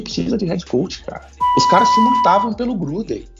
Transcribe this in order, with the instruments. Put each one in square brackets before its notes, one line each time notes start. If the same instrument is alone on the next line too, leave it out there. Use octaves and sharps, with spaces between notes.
[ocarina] B5